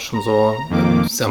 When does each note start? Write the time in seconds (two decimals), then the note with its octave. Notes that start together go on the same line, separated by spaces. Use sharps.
0.14 A#5
0.70 F2 D#3 A#3 D6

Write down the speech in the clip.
schon so, ähm, sag